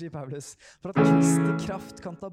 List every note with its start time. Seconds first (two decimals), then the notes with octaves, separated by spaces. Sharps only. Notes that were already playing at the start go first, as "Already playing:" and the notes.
0.95 C#3 E3 A3 C#4